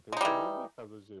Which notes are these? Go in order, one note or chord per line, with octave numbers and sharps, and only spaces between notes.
E3 G3 G#3 D#4